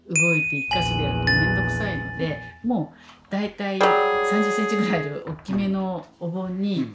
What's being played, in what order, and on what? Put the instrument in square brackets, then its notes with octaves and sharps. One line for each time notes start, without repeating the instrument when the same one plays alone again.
[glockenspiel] D#7
[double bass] A#1 E2 [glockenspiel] G#5 F#7
[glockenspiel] A6
[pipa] F#3 G3 [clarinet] G#4